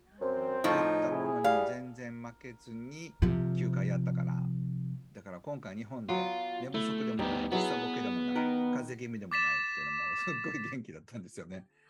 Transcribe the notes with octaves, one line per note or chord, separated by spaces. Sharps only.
F#2 C4 C5
A2 F3 D#4
E4 G#4
G3 F5
C3 F3
F#3 B3 F4
A3 E4
D2 G3 B3 D#4
F#3 B3 E4 G#4
D#3 A#4 B4
D6 A6 B6 E7